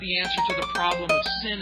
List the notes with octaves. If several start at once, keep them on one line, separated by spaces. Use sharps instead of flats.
G5
A#5
C#5
D6
G5
C5
D#5
G5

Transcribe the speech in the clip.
the answer to the problem of sin